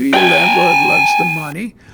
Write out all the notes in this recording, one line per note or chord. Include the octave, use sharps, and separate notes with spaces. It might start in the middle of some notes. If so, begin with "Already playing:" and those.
G5 G#5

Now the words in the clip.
Your landlord loves the money